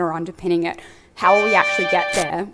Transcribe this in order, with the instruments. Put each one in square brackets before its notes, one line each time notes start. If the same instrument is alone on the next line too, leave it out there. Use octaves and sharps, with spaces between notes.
[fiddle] D5 G5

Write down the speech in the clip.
are underpinning it, how will we actually get there